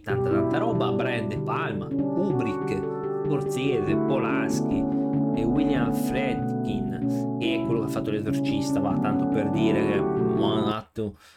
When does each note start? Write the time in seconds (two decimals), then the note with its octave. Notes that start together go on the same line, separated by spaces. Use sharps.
0.10 B2 G3 G4
0.31 E4
0.52 D4
0.73 B2 G3
1.36 D3 G3
1.91 C#4
1.99 D3 G3 D4
2.30 F#4
2.61 D3 G3 G4
2.83 A4
3.03 G4
3.25 D3 G3 G4
3.46 G4
3.66 F#4
3.87 D3 A3 E4
4.08 D4
4.30 C#4
4.50 D3 A3 B3
4.71 C#4
4.92 C#4
5.13 D3 A3 C#4
5.34 B3
5.56 C#4
5.76 D3 A3 B3
5.97 B3
6.39 B2 A3
7.02 B2 A3 C#4
7.44 E4
7.65 C#3 G3
8.28 C#3 G3 C#4
8.49 D4
8.69 C#4
8.91 D3 F#3 A3 B3
9.12 C#4
9.32 D4
9.53 D3 F#3 A3 E4
9.74 F#4
9.95 G4
10.16 B2 F#3 A3 F#4
10.37 E4